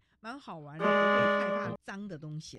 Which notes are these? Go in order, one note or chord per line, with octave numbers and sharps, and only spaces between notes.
G#3 D5